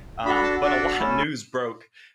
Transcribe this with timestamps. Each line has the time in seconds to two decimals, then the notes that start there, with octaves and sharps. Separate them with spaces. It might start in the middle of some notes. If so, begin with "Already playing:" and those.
0.25 D4 F#4 A4 B5
0.35 B5
0.43 A5
0.63 D4 F#4 A4 D5
0.99 A3 C#4 E4 A4